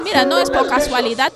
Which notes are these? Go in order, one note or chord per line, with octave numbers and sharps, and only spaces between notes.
C#4 F4 F#4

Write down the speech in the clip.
Mira, no es por casualidad.